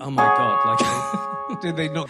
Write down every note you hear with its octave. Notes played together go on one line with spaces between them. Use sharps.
G#4 C#5 F#5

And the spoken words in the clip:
oh my god! Like, Did they not